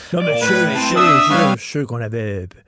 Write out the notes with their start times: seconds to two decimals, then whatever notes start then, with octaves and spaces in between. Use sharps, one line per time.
0.22 D5
0.42 A2 B4
0.75 C4 A5
0.96 D4 E5 D#6 E6
1.30 G3 B4 C#5 F5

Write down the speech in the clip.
Non, mais je suis sûr qu'on avait